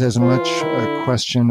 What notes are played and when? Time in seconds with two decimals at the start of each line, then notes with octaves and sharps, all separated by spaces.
0.21 F3 F4
0.41 E3
0.61 D#3 E4
0.80 D3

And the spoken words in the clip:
as much a question